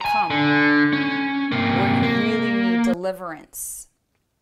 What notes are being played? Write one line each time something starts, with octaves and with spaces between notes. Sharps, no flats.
G#5 A#5
D3
C#4
C3 A#3
A#3